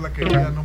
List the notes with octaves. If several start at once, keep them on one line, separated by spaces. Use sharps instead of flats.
C#3 E3 F#3 F4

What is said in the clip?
la quería, ¿no,